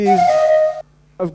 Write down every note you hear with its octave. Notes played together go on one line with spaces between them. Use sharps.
F#5
F5
D#5